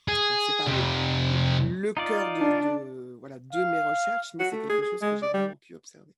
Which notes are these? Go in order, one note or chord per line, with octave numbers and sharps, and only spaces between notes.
G#4
F2 C3
D#4 F4 D5
D4
F5
F#4
A3
G#4
G#4
G#3
D5
G3